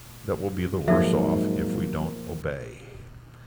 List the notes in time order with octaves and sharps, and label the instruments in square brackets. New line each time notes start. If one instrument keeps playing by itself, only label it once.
[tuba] G#2 [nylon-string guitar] F3 G#3 A#3 [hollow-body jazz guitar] F#3 [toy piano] D#4 A4 E5